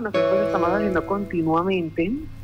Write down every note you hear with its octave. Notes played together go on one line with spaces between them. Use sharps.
E3 C#5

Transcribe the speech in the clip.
nosotros estamos haciendo continuamente,